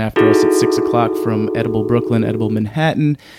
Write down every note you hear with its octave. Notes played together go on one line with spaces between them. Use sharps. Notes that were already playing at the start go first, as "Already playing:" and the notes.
D#4 E4 F#4 G#4 A4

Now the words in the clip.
after us at 6 o'clock from Edible Brooklyn, Edible Manhattan.